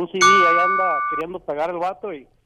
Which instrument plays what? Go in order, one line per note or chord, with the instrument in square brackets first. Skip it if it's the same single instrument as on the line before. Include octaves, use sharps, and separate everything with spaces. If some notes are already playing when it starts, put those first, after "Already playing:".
[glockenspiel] D6 F#6 C#7